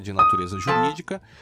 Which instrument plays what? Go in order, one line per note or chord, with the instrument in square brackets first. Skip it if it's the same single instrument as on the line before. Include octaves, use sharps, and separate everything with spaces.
[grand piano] D#6
[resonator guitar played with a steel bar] F3 A4 A5